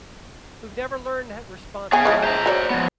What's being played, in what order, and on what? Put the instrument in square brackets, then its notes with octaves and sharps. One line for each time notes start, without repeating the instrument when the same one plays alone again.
[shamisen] B3 E5 G#5 [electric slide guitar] G#4 C#5 F5
[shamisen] F3 G#3 E4
[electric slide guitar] C5 A#5
[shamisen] F#3 C#5 D5
[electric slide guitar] F3 B3